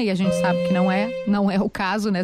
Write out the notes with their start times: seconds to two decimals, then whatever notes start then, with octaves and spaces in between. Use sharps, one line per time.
0.24 F3 C5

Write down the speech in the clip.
e a gente sabe que não é, não é o caso, né?